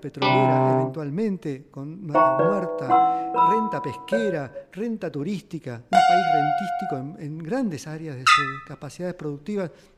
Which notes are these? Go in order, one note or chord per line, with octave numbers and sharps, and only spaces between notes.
C3 G3 D4
D#4 C5 E5 G5 A#5 C#6
D#4 B4 D5
C#4 E4 F#5 C6 E6
A#4 B5 E6
C#5
F5 F#5
D#6 E6 A6 B6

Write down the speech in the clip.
petrolera, eventualmente con vaca muerta, renta pesquera, renta turística, un país rentístico en, en grandes áreas de sus capacidades productivas,